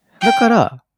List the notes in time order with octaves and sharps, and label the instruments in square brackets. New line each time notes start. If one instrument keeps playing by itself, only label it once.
[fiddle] G5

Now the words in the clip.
だから、